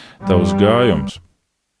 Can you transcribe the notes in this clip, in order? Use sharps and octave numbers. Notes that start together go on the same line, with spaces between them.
G2 G3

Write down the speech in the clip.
tavs gājums,